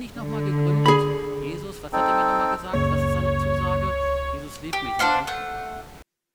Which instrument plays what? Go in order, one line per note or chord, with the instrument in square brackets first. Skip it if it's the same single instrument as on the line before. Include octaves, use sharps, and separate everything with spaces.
[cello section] D3
[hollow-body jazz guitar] G#4 B5
[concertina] C4 D#4 A4 G5
[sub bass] C#2 [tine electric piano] F#2 C#3 A#3 [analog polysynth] C#5
[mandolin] G4
D4 C5 F5 F#5
A3 F#5